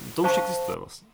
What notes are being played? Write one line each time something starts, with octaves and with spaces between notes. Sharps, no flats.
C5 F5 A5 C#6